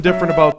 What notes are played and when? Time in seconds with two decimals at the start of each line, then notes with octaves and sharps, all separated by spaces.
0.06 F#3 E5
0.30 E5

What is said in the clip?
different about